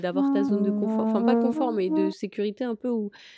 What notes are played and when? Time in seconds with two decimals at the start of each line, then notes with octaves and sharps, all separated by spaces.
0.14 C#4
0.49 G#3
0.84 A3
1.19 A#3
1.54 D#4
1.89 D#4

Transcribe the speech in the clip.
d'avoir ta zone de confort. Enfin, pas confort, mais de sécurité un peu où.